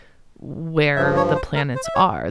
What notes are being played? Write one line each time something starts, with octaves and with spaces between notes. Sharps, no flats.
G2 F3 E5
C#5
C5
A#4
C5
E5
C#5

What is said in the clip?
where the planets are.